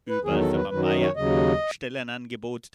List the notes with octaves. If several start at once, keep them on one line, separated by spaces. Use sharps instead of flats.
B4
E2 D#3 F#3 G#4
A4
B4
F#2 D#3 F#3 B4
D#5
C#5
D#2 C#3 F#3 D#5